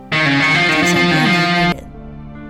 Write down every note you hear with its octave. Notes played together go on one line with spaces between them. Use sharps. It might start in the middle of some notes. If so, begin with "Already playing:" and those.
D#3
C#3
D#3
F3
D#3
F3
F3
D#3
F3